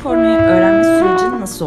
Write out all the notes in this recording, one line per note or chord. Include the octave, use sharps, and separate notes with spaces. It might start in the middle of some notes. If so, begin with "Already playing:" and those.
E4
F#4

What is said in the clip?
pornoyu öğrenme sürecin nasıl